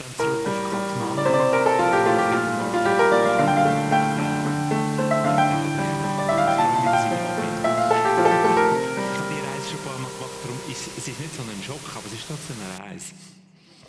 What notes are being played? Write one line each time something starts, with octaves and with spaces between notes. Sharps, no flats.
A2 A#4
G3
G3
A2
D5
C3 C5
D5
C5
C3 A#4
A4
F3 F4
G4
A3 F4
G4
A#2 F4
G3
F4
G3 G4
A#4
A#2 D5
F5
D3 F5
G5
F5
A3
A3 G5
D3
D3
A3
A3 C5
E5
D3 F5
G5
A2
G3
G3
D5
A2 E5
F5
G5
A#2 A5
A5
A#2 F5
G5
F3
A3
A#2 E5
F5
A#2 A4
G4
F3 F4
A4
G4
A3 A4
A#4
C3
G3